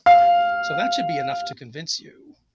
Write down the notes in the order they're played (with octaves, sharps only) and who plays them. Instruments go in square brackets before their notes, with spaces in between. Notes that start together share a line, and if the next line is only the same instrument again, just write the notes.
[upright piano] F5